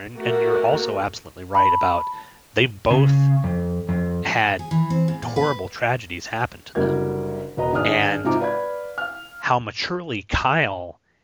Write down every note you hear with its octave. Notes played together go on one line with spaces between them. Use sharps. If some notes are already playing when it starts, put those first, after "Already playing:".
A3 A#3 F#4 A#4
A5 B5
C#3
F2
F2
G#4
E3
C4
G#2
A#2
B4
F#1 D3 G3 F#4 A#4 G#6
E1 F#4 B4 D#5 A#5
G#1 D4 G#4 D#6 F6 F#6
G#2 C3 D#4 F4 A#5 D6
B4 D5 F5 B5 G#6
F5 F6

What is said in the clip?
And, and you're also absolutely right about they both had horrible tragedies happen to them. And how maturely Kyle